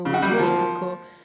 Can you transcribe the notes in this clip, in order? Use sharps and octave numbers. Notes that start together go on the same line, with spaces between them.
C#3
F#4
G3
A#3
F3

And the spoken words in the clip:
ľuďmi, ako